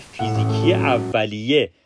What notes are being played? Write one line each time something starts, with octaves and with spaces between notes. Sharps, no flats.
A2 F#5
A1
A3
F#3
F#2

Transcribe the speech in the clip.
فیزیکی اولیه